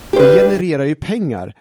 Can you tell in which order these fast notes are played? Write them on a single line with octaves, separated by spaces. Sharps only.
G4 C5 B4 D4